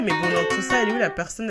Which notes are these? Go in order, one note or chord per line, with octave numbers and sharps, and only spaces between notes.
D#4 F#4
F#4
A4 C5
F#4
C4 F#4
F#4 G4 A#4
G4